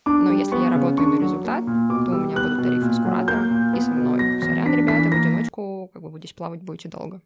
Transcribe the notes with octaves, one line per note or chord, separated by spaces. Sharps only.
D4 D6
G3
B3 C#6
C#3
D4 C#6
F#3
A#3
A#2
B2 D6
G3 E6
B3 F#6
B2
A#2
F#3
A#3 G6
A#2
B3
B2
F#3 A#6
E2 A#6
D4 B6
E3 B6
A#3 A#6